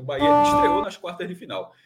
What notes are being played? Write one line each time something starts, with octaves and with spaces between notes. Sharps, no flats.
D4